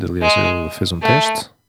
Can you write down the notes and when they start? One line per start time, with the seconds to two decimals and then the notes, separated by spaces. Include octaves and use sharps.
0.22 G#3
1.02 A3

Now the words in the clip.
Aliás, ele fez um teste,